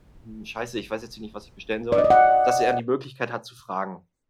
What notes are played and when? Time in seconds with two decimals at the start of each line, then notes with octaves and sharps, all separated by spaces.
1.92 D5
1.98 D#5
2.04 D5
2.10 F#5